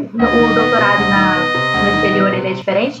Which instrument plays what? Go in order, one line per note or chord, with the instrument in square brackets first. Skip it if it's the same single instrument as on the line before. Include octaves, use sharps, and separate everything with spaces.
[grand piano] D2 [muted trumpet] D#5
[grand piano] D#3
B3
C3
D2
D#3
B3
C3
D2
D#3
B3
C3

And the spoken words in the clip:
o doutorado na, no exterior ele é diferente